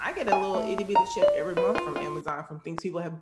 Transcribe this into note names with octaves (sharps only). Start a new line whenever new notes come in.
G#5
A3
A#5
D5
B4
F4
F4